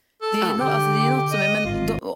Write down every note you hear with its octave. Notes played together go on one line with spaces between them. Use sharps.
A4
D3 G4
G4
D#5
G#1 F4